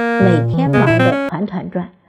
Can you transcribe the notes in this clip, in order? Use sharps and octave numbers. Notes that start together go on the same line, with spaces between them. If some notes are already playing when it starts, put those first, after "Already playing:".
Already playing: A#3
A#2
E3
C#3
G#3
C3
A#2 E4
C4
C#4